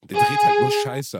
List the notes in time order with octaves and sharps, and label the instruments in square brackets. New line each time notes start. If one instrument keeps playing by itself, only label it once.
[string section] G#4